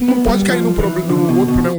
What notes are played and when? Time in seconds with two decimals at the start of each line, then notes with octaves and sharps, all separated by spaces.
0.09 B3
0.28 G3
0.49 F3
0.79 E3
1.09 D3
1.29 B2
1.48 B2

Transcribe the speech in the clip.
não pode cair no, no outro problema